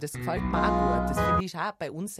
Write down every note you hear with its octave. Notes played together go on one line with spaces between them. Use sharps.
B2
B1 B2
G#3 F4
E2 G#2 F3 G#4 B4 D#5